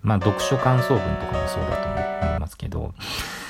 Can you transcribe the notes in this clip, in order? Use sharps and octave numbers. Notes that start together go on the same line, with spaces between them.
F#3 C5 D5
C#5 D#5
F#3
D5 E5
F#3
D5 E5
F#3 D5 E5
F#3
C#5 D#5
F#3
D#5
G3 D5 E5
G3 E5 F#5
G3 E5 F#5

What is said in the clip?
まあ読書感想文とかもそうだと思いますけど、